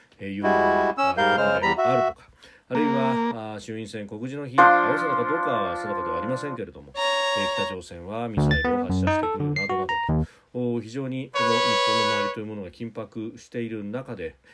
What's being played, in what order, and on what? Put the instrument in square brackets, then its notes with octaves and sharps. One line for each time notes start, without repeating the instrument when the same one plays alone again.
[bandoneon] G3 G#3 E4 F#4
C#4 E6
G#2 G3 A#4 F5 G6
C#3 G#3 C5 F6
E2 G3 A#5 B5
F#4 E5
[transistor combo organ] A#3
[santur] F3 D4 C5
[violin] C#5 A#5
[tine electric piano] D2
A6
B3
F#2
D#4
A4
D3
C7
F#4
A#5
D#2
[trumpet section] B4 C#5